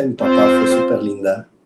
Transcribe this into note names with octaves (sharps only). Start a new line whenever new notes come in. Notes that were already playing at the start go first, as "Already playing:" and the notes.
C4 F4 C5